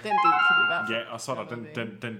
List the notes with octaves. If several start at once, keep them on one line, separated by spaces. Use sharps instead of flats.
G#5
C6
E6
F#5
F6